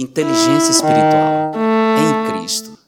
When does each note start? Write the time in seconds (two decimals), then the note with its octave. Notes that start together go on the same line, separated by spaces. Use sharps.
0.23 E4
0.83 D#3
1.57 A3